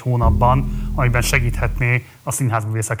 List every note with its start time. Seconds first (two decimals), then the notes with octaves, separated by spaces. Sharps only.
0.23 E1 D#2